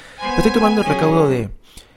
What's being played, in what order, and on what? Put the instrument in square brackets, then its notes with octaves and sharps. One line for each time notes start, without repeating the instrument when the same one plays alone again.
[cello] B3 [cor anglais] C5 [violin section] G#5
[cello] F#3 C#4 [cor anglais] G#4